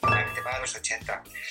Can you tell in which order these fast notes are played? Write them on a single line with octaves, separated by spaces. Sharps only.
D6 E7 G#6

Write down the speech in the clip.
de tocar el tema de los 80.